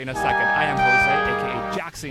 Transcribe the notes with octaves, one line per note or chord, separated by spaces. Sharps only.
G3 A#3 D#4 G4 G#5
G5
G#4